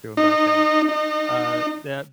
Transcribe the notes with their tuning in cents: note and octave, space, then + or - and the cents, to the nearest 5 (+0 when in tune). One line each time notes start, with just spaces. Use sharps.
D#4 -25
D#4 -30